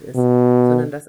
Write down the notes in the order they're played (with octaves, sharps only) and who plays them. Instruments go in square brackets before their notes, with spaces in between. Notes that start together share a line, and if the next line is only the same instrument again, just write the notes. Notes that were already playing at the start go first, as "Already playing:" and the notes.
[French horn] B2